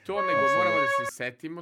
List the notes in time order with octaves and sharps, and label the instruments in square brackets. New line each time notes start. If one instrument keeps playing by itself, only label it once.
[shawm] C#5